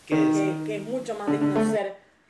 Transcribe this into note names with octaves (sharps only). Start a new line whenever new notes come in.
D#3
D3
D3
A3